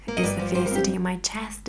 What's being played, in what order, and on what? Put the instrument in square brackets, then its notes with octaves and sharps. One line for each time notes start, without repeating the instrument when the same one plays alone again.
[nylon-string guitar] A#3
D#5
G2 D5
F3
G2 C5
A#4
C4 G4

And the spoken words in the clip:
Is the fear sitting in my chest?